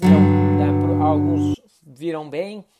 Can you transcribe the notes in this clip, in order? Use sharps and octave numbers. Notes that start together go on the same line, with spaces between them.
G2 D3 F#3